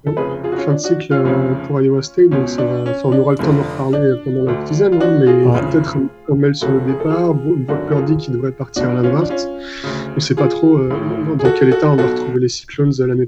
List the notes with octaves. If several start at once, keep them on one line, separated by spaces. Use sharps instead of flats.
A4
F1 F2 C#3 G#4 B4
F4 G#4
F#4
C#4 F4
D4
D4 F#4
C#4 F4
F1 F2 C#3 C#4 F4
C#2 B2 C#4
D4
C#4
D4
F1 F2 D3
D4
D2 D3
F4
D4 F#4
F4 G#4
F1 F2 C#3
F1 F2 C#3 F#4 A4
G#4
A4
F4 G#4
G#1 F#2 D3 D4 F#4
A4
F4 G#4
B1 B2 D4 F#4
C#4 F4
D4
C#4 F4
D2 C#3
F4 G#4
A1 A2
G#4
F#4 A4
F#4 A4
B1 B2 F#4 A4